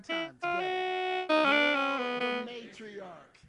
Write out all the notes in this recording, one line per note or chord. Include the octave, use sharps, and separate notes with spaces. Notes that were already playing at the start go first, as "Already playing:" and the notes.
E4
F4
F#4
D#4
C#4
D4
C#4
B3
B3